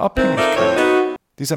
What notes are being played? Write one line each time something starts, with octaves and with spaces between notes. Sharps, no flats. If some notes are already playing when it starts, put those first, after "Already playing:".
A#2 D#3 E3 C4
D#4 F4 A4 A#4 D5 E5
F2 A2 C5 C#5
B3 D#4 F#4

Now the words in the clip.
Abhängigkeit. Dieser